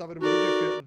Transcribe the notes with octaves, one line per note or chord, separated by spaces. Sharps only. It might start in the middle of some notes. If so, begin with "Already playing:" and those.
D#4 F#4 A4 A#4 D5